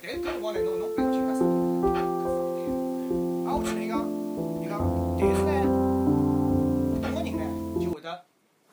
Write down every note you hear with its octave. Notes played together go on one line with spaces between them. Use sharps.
F4
A4
C4
F3
G4
C5
C4
F3
A3
D4
E3
F2
G3
C4
D3
F2
A3
E4
F3